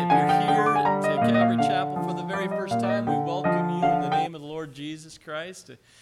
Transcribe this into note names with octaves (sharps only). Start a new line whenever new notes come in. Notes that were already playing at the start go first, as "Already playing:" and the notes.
Already playing: F3
D3 G#5
G5
D3 G5
C6
D6
G#5
G3 A#5
D#5
F5
A#2 D#5
D#5
F5
D3 F5
F3
G3 D5
D#5
A#2 F5
D5
D#5
D3 G5
F3 D#5
D3 F5
G5